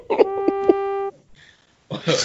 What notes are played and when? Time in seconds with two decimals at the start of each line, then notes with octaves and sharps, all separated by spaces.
0.24 G4